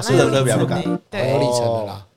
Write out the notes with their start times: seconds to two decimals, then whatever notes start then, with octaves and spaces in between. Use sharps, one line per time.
0.10 C3 F4
0.24 C3 E4
0.40 C3
0.55 F3 D4
0.70 F3
0.85 F3 D4